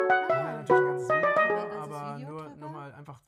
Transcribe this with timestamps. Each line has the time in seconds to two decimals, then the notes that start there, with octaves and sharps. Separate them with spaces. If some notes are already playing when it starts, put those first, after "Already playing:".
Already playing: F#4 A4 C#5
0.10 F#5
0.30 E5
0.70 F#4 B4
1.10 D#5
1.23 D5
1.36 D#5
1.50 G#4